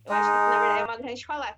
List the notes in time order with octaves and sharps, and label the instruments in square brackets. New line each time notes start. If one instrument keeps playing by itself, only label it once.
[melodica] G#3 D#4